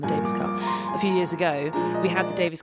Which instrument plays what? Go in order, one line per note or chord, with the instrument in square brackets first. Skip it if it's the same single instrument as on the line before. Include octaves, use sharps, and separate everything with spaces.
[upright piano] G2 F3 A#3 G#5
D6
D6
A#5
C6
G#5
A#5
A#2 F3 G#3 D4 A#5
D#5
D5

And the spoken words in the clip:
the Davis Cup a few years ago. We had the Davis